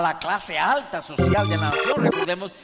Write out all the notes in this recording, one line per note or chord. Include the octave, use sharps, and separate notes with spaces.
F2 C3 F3 F#3 G4 F5
G#2 D6
G4 A#4 D#5 F5 A5 C#6
D#3 E3 G3 A#3 C#4
F#4 G4 G#5 B5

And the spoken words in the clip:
la clase alta social de la nación. Recordemos